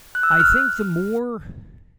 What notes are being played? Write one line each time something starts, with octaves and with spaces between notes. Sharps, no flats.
F#6
E6
F#6
F6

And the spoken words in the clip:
I think the more